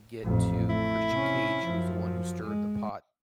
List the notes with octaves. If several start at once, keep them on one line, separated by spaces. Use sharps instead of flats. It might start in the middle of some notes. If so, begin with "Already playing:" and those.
A1 F2
A3 E4
C3 C#4
F#2 F3
G#3